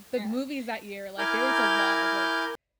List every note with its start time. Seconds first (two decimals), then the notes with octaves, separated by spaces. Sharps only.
1.18 E4 A#4 G#5 D6 F6 G6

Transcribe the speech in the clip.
The yeah. movies that year, like there was a lot of like,